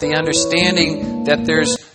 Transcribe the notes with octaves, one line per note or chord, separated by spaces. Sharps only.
B4
E4
C#5
G#3
D4
A#3
A#3
B4